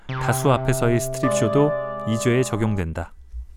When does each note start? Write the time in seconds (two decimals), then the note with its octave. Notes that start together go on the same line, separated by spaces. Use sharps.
0.09 C3
1.23 G#3 D5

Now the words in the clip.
다수 앞에서의 스트립쇼도 이 죄에 적용된다.